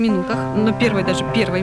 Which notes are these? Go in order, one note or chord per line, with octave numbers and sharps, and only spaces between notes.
C4
C3
G3
D2
C4
C3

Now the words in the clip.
минутах, на первой даже первой